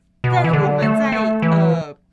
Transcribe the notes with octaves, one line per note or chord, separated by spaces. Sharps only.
B2
E3
D3
A3
A3
E3